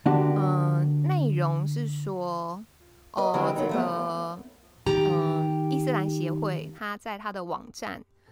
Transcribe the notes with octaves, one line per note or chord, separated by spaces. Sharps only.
D3 A#3 D4 F#4 G4
B4 D#5
D3 E3 G3 G#3 C4
D#3 F#3 D#4
F3 A3 B3
D#3 G4 A#5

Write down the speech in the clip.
嗯，内容是说，哦，这个，嗯，伊斯兰协会他在他的网站，